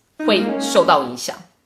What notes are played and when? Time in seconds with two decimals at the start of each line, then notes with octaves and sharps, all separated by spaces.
0.19 D#4
0.29 G#3
0.39 A#3
0.49 C#4